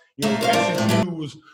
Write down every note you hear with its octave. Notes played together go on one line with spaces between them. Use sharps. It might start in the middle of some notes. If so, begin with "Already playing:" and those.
A3 A#3
A#4 C5 F5
D4 C5
E2 A2
E3 A3 G4